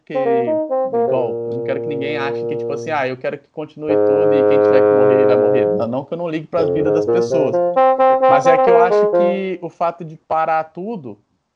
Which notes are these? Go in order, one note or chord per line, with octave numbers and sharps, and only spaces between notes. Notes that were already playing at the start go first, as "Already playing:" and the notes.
C4
A#3
D#4
C4
A#3
C3
A#2
G#2
G#2
F2
F2
G#2
A#2
C3
F3
C4
C4
C4
C4
C4
A#3
G#3
F3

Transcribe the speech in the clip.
Que igual, eu não quero que ninguém ache que, tipo assim, ah, eu quero que continue tudo e quem tiver que morrer vai morrer. Não, não que eu não ligue para as vidas das pessoas. Mas é que eu acho que o fato de parar tudo